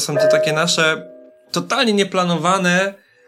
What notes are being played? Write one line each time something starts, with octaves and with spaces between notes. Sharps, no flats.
F#4 A4 C#5 D#5